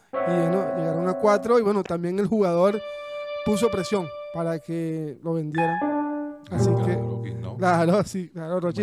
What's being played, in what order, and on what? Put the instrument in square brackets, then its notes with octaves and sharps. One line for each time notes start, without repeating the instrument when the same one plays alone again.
[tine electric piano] C4 C#5 E5 F#5
[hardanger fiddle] D5 D6
[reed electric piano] G#5 A6
D4
A#2 G3